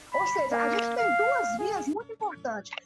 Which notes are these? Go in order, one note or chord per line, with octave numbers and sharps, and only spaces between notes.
B5
A#3
F5
G#4